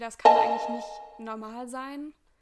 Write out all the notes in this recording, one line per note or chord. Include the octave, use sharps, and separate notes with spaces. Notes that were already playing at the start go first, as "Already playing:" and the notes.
D#5 G#5 A5